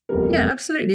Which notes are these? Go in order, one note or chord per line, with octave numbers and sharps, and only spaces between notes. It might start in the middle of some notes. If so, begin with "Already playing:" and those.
F1 E2 C3 G3 A#3 A#4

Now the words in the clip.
Yeah, absolutely.